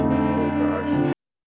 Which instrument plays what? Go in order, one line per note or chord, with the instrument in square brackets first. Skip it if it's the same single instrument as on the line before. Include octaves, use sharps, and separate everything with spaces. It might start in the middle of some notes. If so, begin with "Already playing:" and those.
Already playing: [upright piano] F2 D3 A3 D#4 A4
[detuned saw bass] C4
D4
[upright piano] D3 F3 C4